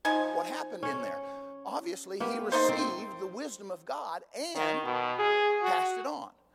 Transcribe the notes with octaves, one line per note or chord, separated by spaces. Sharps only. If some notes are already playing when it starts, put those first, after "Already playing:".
F3 D#4 G#5
C#4 C#5
A#3 B3 G4
A3 D#4 C5
C4
D#3
B2
G#4
F#4